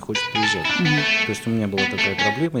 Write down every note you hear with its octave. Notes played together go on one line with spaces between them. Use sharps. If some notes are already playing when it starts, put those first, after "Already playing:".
B4
G#4
A4
E4
D4
B3
A3
B3
A3
C#4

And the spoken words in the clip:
хочет приезжать. Угу. То есть у меня была такая проблема,